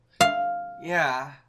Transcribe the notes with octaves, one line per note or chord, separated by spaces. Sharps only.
F5